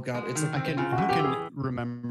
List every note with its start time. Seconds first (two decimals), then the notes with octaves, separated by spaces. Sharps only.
0.15 G#3
0.35 D#3
0.56 C4
0.77 C#3 F4
0.92 F#4
0.98 F2
1.09 G4
1.19 E3
1.25 G#4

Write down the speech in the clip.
God, it's like I can. Who can remember